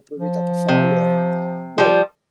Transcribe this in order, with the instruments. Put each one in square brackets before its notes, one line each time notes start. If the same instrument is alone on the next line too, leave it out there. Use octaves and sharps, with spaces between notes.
[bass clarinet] F3
[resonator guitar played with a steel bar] C3
F3 G3